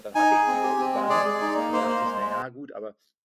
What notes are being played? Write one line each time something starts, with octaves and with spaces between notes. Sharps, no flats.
D#4 G#5
G#4
C4
G4
C4
G#3
G#4 D5
G#4
D#4
A#3
A#3 C5
A#3
G#3
G#3